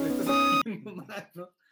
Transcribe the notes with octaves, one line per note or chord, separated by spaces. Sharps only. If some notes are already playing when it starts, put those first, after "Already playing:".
Already playing: C#4 D#4
B3
C#4 D#6